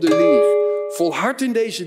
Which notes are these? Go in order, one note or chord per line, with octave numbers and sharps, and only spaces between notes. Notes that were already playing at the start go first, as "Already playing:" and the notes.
G#4 D5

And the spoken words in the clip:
de leer. Volhard in deze